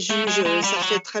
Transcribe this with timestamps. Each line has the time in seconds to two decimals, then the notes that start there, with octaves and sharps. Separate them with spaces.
0.10 A3
0.27 G#3
0.46 G#3
0.64 G3
0.76 F3
0.82 F#3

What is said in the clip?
juges. Ça fait très